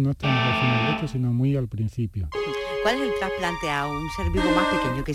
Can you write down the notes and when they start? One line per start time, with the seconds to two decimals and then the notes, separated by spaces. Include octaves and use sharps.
0.23 A3 G4
2.32 G#4 C#5 C6
3.44 A#5 D6
4.37 D4 D#4 C5